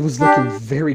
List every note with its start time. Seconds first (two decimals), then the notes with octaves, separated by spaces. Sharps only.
0.20 D4 G4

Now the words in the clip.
was looking very